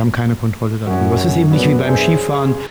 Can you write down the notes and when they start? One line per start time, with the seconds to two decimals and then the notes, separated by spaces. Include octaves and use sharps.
0.86 F#2 C#4 F#4
1.51 F#3 B3 D4
1.87 G#4 C5 E5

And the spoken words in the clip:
haben keine Kontrolle darüber. Es ist eben nicht wie beim Skifahren,